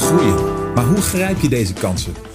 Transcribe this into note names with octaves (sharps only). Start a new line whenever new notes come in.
G2 E3 G3 G4